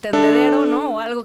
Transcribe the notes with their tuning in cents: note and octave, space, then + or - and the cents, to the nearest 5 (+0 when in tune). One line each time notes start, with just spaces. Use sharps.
D4 +5 A4 +0 E5 +0